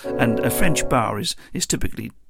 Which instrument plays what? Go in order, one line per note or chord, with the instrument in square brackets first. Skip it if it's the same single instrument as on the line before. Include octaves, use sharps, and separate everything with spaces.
[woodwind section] D2 B2 [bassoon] C#4